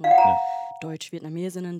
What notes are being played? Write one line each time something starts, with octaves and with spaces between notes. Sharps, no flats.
F5
F#5
A#5